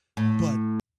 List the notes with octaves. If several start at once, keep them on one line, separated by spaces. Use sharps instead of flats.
A2